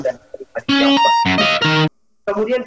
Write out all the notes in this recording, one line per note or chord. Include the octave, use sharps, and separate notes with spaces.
C#4
A#5
F#2
D#5 F5
D#3 A#4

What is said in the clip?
dan hadis yang sahih. Kemudian